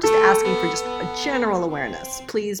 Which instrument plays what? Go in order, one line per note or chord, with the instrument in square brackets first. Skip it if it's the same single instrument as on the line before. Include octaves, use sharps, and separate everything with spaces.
[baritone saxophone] A3 [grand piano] A4
[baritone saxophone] B3
B3
C4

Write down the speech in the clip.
just asking for just a general awareness. Please,